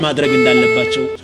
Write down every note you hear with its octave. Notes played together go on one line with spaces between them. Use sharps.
A4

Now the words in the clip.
ማድረግ እንዳለባቸው